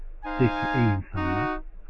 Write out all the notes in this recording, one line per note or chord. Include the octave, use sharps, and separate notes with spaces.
D#4 C5 F5 G#5
D#4 F#4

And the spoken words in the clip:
de ki ey insanlar